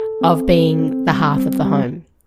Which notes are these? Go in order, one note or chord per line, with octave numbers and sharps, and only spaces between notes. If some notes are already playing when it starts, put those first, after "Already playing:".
Already playing: A4
C4
C4
C4
G3
C4
G3